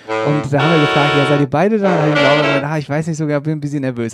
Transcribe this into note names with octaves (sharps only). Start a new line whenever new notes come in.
A2
E4 F#4 A4 A#4 C#5 D#5
G#2 D3
G#2 A#3 C#4 D4
G2 A#2 C#4 E4 F4 A4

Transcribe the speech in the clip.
und da haben wir gefragt, ja, seid ihr beide da? Da hat die Laura gemeint, ah, ich weiß nicht sogar, bin ein bisschen nervös.